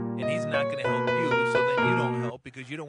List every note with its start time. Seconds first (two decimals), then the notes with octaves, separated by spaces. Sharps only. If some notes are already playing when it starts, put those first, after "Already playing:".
Already playing: A#2 G3 A#3
0.22 D#5
0.54 C#5
0.84 B2 A#3 B4
1.07 B4
1.31 A#4
1.55 B4
1.77 B2 A#3 A#4